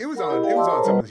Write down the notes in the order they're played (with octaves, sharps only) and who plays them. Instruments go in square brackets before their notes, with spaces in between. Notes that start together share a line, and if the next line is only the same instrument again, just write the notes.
[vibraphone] A#4 F#5 B5 E6
E4 G4 G#4 D#5
G4 D5 F5 G5
D#5 A5 C6 D6 E6
G#4 A#4 C5 C#5 A5 A#5
G3 F4 B4 D#5 F#5